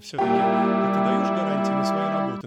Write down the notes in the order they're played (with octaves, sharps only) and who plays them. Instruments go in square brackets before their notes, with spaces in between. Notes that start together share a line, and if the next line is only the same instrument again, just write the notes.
[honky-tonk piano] A#2 G4 [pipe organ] G3 E4